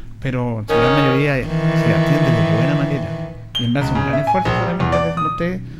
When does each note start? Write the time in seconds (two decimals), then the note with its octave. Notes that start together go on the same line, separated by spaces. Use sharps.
0.70 D#3 C#4 A#4
1.47 D#3 E3
3.55 G7
3.81 C#2
3.95 C#3
4.13 E5
4.27 G#5
4.45 A#1
4.62 G3
4.80 E2
4.92 D5
5.17 D#6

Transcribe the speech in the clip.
Pero en su gran mayoría se atiende de buena manera y en base a un gran esfuerzo herramienta que hacen ustedes